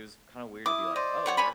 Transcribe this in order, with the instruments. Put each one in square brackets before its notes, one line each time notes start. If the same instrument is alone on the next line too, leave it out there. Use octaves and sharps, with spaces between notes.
[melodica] E4 D#6 [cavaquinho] D6
[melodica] C5 D5 [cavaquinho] D#5
[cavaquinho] C#5 F#5 C#6
C#5 G#5 B5